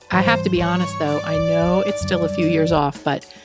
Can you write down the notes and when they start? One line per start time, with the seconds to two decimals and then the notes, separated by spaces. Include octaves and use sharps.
0.12 G#2 E3 G3 C5
0.59 C#5
1.06 D5
2.01 F#2 D3 G3 D5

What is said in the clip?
I have to be honest, though, I know it's still a few years off, but